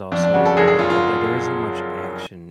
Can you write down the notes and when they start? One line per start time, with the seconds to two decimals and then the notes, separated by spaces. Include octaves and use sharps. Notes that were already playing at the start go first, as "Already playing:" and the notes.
0.12 F2 D4
0.23 D4
0.34 C#3 F#4
0.45 A4
0.57 F#1 G#4
0.67 G#4
0.79 F#1 F4
0.90 F4